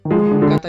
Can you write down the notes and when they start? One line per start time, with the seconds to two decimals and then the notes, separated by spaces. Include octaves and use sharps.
0.05 D#3
0.11 F3 G#3
0.31 D3
0.42 D3